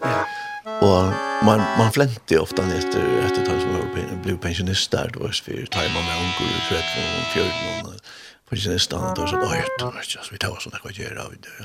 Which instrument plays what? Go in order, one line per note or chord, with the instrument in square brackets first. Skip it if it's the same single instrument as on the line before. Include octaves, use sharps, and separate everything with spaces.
[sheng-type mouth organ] D#4 E4 G#4 A#4 B4 C#5
G#5
A3 E5
C#4 G#4 D5 A5 G6
C#4 G4 E5 A5 B5 E6
[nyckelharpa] C#4 F#4
[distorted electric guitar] E4 F#5
[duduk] F#3
D4
F#4
E3
C5
B2